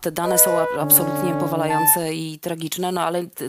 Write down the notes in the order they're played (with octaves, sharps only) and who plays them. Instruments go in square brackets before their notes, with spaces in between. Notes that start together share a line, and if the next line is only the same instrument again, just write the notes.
[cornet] B4 [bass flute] D#5
[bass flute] D3 [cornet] C#4
[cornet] A5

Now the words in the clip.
Te dane są ab- absolutnie powalające i tragiczne, no ale